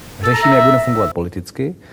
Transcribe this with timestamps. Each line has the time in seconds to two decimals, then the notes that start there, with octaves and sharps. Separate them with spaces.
0.24 A4
0.33 A#5
0.43 E5